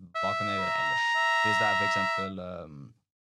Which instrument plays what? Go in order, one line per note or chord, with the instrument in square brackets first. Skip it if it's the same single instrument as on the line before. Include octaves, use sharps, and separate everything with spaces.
[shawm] E5
[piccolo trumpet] A#5
[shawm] E5